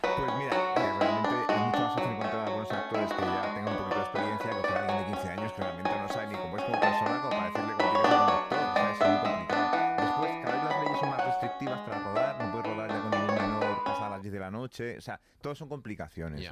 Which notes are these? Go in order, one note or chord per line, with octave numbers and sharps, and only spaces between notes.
F#3 B4
C#4
F#3 F#4
C#4 E4
G#3 E4
D4
G#3 F#4
D4
F#3
A3 C#4
F#3
A3 C#4
G#3 E4
F#4
B3 D4
E4
G#3 F#4
B3 D4 C#5
F#3 D5
A3 C#4 B4
F#3 B4
C#5
A3 C#4 D5
F#5
F#3 G#5
C#4
F#3
C#4
F#3 G#5
C#4
F#3
C#4
G#5
G#3 A5
D4
G#3
D4
F#3 B5
C#5
B3 D4
D5
F#3 C#5
B3 D4
G#3 D5
B3 D4 E5
G#3 E5
B3 D4
E3 F#5
B3 D4
E3
B3 D4
F#3 B5
B5
C#4
G#5
F#3 F#5
C#4
G#3
D4
G#3 E5
D4
E3
A3 D4
E3 D5
C#5
A3 D4
G#3 B4
C#4